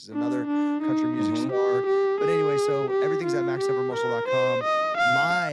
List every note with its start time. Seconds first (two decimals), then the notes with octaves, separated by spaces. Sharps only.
0.13 D4
0.48 D4
0.82 D#4
1.17 D#4
1.52 G4
1.86 G4
2.21 G#4
2.90 G4
3.24 F4
3.59 G4
3.94 A#4
4.28 C5
4.64 D#5
4.97 F5